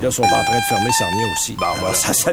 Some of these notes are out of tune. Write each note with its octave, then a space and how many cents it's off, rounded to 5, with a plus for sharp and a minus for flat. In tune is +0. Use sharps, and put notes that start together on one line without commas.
G5 +30
A5 +30
C6 -15